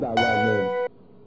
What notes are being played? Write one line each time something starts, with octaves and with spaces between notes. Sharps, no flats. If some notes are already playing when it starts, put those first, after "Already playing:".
B4 F#5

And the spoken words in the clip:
đà quần liền